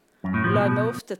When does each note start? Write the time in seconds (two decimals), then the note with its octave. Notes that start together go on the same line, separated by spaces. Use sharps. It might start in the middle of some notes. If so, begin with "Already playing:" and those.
0.24 F#2
0.34 A2
0.44 F3
0.54 B2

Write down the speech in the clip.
Hun lar meg ofte